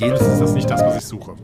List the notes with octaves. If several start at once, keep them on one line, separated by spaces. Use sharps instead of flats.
D5
C5
A#1 G#2 D#3 G3 D4 A#4
C5
F5
D#5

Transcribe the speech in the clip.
Zumindest ist das nicht das, was ich suche.